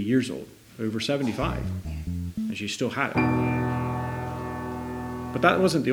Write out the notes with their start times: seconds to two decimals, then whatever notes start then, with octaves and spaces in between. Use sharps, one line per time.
1.42 B1
1.64 F#2
1.85 D#2
2.07 F2
2.37 A3
3.15 E1 G#2 B2 D7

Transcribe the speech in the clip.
years old, over 75, and she still had it. But that wasn't the